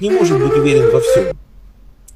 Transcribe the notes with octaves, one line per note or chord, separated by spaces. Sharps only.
F#4
F4
G4
G#4
A4
A4
A#4
C5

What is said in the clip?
не может быть уверен во всем.